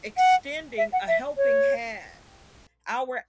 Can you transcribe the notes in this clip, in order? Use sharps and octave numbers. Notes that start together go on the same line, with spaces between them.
F#5
E5
F#5
E5
C#5